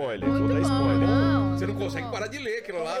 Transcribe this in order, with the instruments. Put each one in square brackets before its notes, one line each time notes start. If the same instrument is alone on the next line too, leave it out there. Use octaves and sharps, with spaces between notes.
[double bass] G#1 C#4